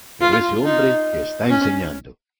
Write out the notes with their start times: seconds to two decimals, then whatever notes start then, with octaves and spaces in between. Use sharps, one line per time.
0.21 F4
0.64 D#4
1.50 C#4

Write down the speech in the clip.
pero ese hombre está enseñando.